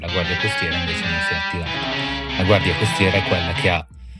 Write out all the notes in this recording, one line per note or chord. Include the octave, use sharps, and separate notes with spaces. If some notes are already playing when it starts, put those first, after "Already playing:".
F3
G3
C#4
C4
G#3
G3
E3
C#3
C3
C#3
C3
C#3
C#3
E3
G3
E3
C#3
C3
C#3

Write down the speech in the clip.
la Guardia Costiera invece non si è attivata. La Guardia Costiera è quella che ha